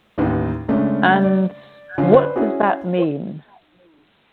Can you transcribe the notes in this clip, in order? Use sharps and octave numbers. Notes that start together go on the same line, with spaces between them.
A1 D#2 D#4 B4
C#3 G#3 A3 C#4 D4
D5
D3 C#4 F4 G#5
B4 C5 D5
C#4 E4 F#4 G#4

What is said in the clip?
And what does that mean?